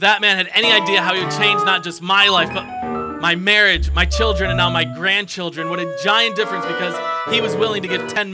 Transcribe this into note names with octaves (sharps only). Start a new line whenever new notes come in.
E3 D4 E4
D3 G3 A3
G#4
C6
E1
D#7
F#5
D#2
E6
D4
C#2
D5
B2 E5
C#5
A#3 C#4 D4
F3 B3 D4 A#4 B4
B4 D5 E5
G#2 B2 D3
D#2 A#2 E4 B4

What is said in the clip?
that man had any idea how he would change not just my life, but my marriage, my children, and now my grandchildren, what a giant difference because he was willing to give 10